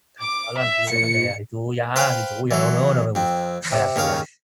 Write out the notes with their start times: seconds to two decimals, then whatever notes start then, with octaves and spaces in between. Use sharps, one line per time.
0.21 D6
0.58 E5
0.91 C#7
1.96 B4 C5 F5 G5 C6
2.51 E3 F#3 A4
3.15 F2 C4
3.72 C3
3.96 D#2 C#3 C#5 F5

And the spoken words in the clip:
Te han quitado lo antiguo. Sí. Y tú ya has dicho, uy, algo nuevo no me gusta. Vaya tela.